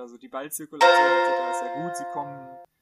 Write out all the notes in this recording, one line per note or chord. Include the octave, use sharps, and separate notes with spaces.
F4 C5 A#5